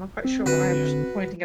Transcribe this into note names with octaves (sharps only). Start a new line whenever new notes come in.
C4
D3 F#4 B4